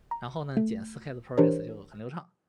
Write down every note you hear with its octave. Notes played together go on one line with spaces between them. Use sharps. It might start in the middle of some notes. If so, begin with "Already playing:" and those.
A#5
A3
E3 D4 G4 A#4 C5 C#5